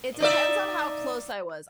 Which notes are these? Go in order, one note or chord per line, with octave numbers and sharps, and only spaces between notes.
D#4 D5 E5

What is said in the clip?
It Okay. depends on how close I was.